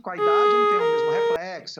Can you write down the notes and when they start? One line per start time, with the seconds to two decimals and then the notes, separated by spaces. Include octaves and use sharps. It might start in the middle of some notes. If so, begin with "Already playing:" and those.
0.19 G#4
0.82 A#4